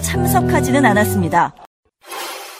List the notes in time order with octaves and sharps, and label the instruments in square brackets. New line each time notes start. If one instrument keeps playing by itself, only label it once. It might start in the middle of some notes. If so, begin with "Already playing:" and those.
Already playing: [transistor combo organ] E2
B2 G4
E2 F#4
B2
G2
D3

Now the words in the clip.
참석하지는 않았습니다.